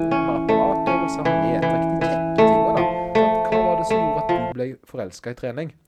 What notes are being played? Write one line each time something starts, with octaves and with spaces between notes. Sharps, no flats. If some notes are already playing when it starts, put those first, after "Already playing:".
Already playing: E3
C#4
A3
C#4
E3
E3
E3
A3
F3
A3
A3
A3
F3